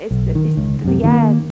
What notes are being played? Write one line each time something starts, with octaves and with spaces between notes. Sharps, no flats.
B1
D#3
C#2
F#2 C3
D#3 E3 A#3